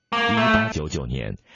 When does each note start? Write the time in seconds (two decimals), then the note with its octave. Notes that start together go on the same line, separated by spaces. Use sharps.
0.13 A#3
0.37 A3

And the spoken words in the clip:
一八九九年，